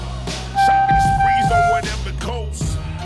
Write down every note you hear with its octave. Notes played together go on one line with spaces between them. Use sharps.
G5
G5
G5
F5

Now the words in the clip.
Shopping sprees on whatever coast.